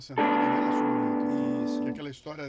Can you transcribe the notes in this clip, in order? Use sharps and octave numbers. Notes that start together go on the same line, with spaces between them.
A3 B3 D4 A4